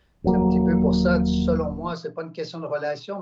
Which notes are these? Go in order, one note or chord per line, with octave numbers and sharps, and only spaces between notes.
D#1 F3 F#3 A#3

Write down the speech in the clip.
C'est un petit peu pour ça, selon moi, ce n'est pas une question de relation,